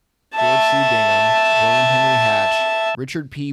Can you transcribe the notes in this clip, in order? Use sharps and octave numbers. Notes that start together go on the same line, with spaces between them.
E5 A5